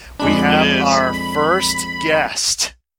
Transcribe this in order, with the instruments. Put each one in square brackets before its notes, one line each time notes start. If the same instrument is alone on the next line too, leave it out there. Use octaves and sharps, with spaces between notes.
[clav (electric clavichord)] F2 G#3 D4 [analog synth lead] B5